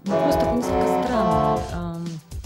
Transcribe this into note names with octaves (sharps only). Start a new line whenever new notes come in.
F#2 C#3 E3
F2 D3 F#3
D3 F3 A3